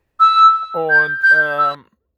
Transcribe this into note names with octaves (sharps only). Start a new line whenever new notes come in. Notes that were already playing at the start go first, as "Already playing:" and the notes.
E6
G6
G6
E6